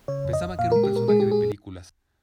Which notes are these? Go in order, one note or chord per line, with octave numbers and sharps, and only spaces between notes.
C#3 C#5
F2
D#5
F2
A#2 F5
G#3 A#4
G4
A#2 A#4
G#3 G#4
G4
A#2
G#4